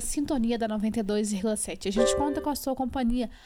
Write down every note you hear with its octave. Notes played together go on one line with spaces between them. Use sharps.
G4 C5 D5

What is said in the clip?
Sintonia da 92,7. A gente conta com a sua companhia